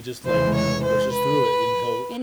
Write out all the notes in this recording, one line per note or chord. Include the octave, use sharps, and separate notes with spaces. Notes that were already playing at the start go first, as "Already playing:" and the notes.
F1 E2 C#3 E3 G#3 C5
C#5
C5
B4